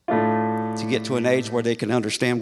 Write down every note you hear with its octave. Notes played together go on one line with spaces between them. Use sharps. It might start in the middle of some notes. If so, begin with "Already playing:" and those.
A2 A3 D4 F4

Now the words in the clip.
to get to an age where they can understand